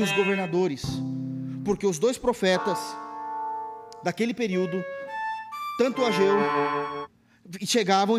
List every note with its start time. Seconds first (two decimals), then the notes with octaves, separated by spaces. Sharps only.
0.01 G3
0.84 C3 E3 C4
2.53 A3 A#3 D4
4.51 C#5
5.07 A5
5.52 D6
5.95 D3 C6
6.36 C#6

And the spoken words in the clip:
os governadores, porque os dois profetas daquele período, tanto Ageu, chegavam